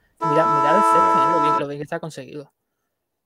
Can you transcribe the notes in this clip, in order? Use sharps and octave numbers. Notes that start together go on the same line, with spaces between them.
E4 A4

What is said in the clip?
Y mira, mira el césped, ¿eh? lo, bien, lo bien que está conseguido.